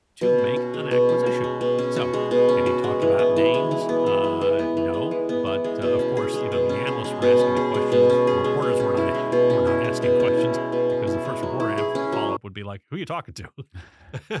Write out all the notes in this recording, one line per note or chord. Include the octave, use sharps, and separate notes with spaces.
B2
C#4
F#4
G#3
B2
C#4
F#4
G#3
B2
C#4
F#4
G#3
B2
C#4
F#4
G#3
E3
B3
E3
G#3
E3
B3
E3
G#3
E3
B3
E3
G#3
E3
B3
E3
G#3
B2
C#4
G#4
G#3
B2
C#4
G#4
G#3
B2
C#4
G#4
G#3
B2
C#4
G#4
G#3
B2
C#4
E4
G#3
B2
C#4
E4
G#3
B2
C#4
E4
G#3
B2
C#4
E4
G#3
F#3
E4
G#4
C#4
F#3